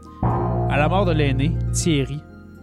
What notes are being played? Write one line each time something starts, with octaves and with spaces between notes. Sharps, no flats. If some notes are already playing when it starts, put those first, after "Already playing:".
A#1 F3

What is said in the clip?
À la mort de l'aîné, Thierry,